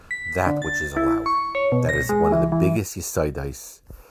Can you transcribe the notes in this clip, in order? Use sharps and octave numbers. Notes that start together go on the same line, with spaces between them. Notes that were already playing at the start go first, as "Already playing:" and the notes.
B6
D3
A6
E4
C#6
C#5
B2
A#6
G#3
E3
E3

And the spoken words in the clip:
that which is allowed. That is one of the biggest yisaidais,